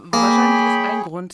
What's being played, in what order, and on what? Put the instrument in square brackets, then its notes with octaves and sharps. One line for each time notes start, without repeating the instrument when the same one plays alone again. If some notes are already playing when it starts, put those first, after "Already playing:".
[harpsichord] A#3 [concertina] G#4 [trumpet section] C#5 G5 B5